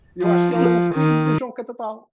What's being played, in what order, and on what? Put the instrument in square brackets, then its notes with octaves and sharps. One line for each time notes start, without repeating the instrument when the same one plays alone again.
[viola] F3
F3
D#3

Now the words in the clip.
Eu acho que ele é o filho do João Catatal.